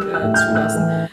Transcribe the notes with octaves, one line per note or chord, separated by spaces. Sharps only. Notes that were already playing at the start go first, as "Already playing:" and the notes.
Already playing: G3 E6 F#6
E6 F#6
A2
F6 G6
A2
E6 F#6
E3